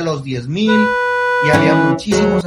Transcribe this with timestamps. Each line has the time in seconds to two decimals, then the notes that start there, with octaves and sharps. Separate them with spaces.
0.68 B4
1.53 E3 C#4
2.11 D#2 F#3 G#3